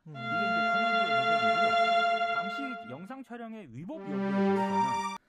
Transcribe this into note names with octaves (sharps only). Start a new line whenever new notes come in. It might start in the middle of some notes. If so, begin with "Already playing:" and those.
A3 F5
G3
A#5 D6